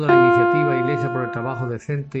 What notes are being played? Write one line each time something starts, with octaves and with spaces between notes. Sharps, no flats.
F4